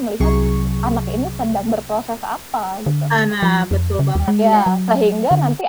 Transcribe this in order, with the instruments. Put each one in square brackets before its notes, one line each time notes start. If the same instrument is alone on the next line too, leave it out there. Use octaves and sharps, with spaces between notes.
[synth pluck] C2 C3 F#3 G#4 C#6
[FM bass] D3
F3
F2
C#3
D#2
G#3
F#3
D3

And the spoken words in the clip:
melihat anak ini sedang berproses apa gitu. Ah, Nah, betul banget. ya sehingga nanti